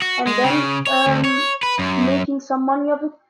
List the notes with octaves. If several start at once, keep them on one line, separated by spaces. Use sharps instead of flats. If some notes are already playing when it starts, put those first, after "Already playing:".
F#4
G#3
C#3
C#5
D2
C#5
B4
F#2